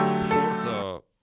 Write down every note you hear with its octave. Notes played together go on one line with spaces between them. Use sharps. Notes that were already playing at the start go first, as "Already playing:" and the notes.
Already playing: D3 F#3 A3 G4
A4